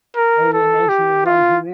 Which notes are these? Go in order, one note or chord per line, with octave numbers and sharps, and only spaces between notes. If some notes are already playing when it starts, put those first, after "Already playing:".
A#4
A4
G4
F4